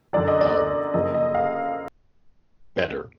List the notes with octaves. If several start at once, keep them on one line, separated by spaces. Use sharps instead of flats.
F#2 D3 F#3 D5
D#5
D5
F#2 C#3 F3 A#3 D#5
D#5
F5